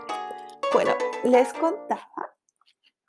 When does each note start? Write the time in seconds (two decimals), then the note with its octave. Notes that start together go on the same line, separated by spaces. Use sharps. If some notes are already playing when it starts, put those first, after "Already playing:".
Already playing: D3 A#3
0.09 F#4 G#4
0.63 C#5
0.71 F#3 B3 D4 D5
0.85 B4 C#5
1.00 A4 B4
1.13 A4 B4
1.33 G#4 A#4
1.54 F3 A#3 D4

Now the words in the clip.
Bueno, les contaba